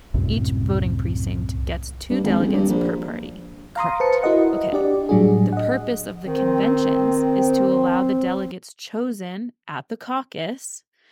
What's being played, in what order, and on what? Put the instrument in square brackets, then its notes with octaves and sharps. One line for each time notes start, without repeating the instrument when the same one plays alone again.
[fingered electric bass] C2 F#2 A2 C3
[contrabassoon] G2
G#1
D#1
G2
A#1
[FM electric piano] F5 A#5 C6 D#6
B4 C5 A5 C#7
E4 F#4 A#4 D#5 F#5
D4 G4 D5
A2 F#3 G3 D4 F#4 G#4
D#5 F#5
[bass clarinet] D#3 [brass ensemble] C4